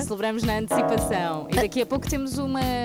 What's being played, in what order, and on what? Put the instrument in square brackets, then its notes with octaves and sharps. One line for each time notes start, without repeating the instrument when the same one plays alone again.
[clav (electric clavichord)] D#3 E3 C#4 D#4 E4 F#4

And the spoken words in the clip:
Celebramos na antecipação. E daqui a pouco temos uma,